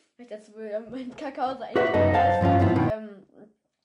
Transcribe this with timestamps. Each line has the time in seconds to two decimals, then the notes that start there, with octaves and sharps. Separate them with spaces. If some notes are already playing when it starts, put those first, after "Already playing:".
1.76 F#4 B4 E5
1.94 C2 F#2 B3 D#4 A4 D#5
2.14 C5 F5 A5
2.41 G2 F3 C#4 F4
2.59 G#2 F3 B3 E4
2.76 B2 D#3